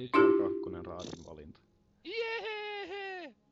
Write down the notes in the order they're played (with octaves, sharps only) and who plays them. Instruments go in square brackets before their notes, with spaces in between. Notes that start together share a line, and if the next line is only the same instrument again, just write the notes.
[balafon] D4 E4 F4 G4